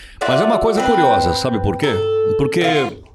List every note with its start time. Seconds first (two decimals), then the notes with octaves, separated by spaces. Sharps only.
0.21 F4 F#4 D5 E5
0.77 C4 B4
1.83 A4
2.61 D3 F4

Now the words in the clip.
Mas é uma coisa curiosa, sabe por quê? Porque